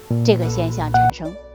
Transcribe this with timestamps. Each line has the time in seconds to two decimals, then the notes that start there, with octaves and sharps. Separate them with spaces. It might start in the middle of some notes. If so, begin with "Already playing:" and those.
0.11 A#2
0.94 A#2 F#5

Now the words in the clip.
这个现象产生